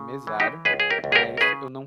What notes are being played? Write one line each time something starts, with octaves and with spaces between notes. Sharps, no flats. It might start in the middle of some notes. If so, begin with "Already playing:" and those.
Already playing: C#3
E3
D#4 G4
C#2 G#4 B4
G#4
G4 A#4
C#2
G#4
G4 A#4
A#4
C#3 G#4 B4